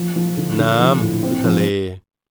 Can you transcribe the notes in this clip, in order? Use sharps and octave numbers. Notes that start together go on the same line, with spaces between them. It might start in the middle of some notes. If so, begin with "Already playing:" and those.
Already playing: F3
F3
D3
D3
F3
A2
C4
F3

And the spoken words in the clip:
น้ำคือทะเล